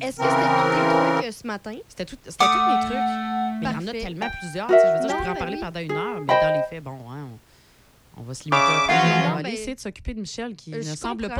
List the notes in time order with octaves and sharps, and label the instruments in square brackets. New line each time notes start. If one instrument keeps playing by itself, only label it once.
[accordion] C#3 E3 C4 A#4
[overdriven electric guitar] A3 [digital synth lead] F#5 [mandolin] D6 D#6
[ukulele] G5
F#4 A#4 E5
G4
G#4
C5 D#5 G5 B5
[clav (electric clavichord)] C#3 [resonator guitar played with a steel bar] C#5 D5 [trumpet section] E5 D6
[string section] E3 F3 F#4 [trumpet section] C#4 F4 [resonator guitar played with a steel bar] F5 F#5